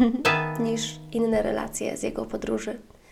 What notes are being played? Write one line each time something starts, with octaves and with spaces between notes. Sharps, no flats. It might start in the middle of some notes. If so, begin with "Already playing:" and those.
D#3 B3 E5 F5 G#5 A5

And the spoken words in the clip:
niż inne relacje z jego podróży.